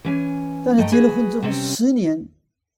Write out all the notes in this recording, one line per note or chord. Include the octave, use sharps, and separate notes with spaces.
E3 C#4 G#5
G2 A3 D#5 G5 A#5
F#4 G#4 B4
C3 G3 C4 C#4